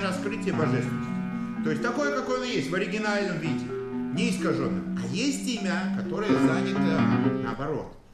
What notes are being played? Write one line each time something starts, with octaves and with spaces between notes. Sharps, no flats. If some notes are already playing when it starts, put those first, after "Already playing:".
Already playing: A2 F#3
C#4
F#3
A#2
B2 D3
A#3
F#3
A#3
A3
F4
G#4
G#4
C4
F4
A3
F4
B2 B3
G4
B3
F#3
E4
F#3
F#3
G4
G3
G3
G3
F4
C3 C4
C#3
C3
G3
C#3 G3
A#2 G3
B2
C3 G#4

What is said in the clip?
раскрытие божественности. То есть такое, какое оно есть, в оригинальном виде, не искаженном. А есть имя, которое занято наоборот,